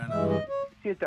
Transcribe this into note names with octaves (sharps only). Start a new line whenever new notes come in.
G2 E3 G#3 E5
D#5
C#5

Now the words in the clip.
ganado, ¿no? 7